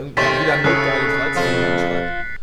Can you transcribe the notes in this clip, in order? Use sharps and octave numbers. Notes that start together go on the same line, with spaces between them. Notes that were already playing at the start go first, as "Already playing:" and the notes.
C3 D#3 A3 G4 C#5 C6 A6 B6
C#3 A4 C#5 F#6 C7 C#7
F2 F3 F4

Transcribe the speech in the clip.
Ja. wieder notgeile 13-Jährige anschreibt,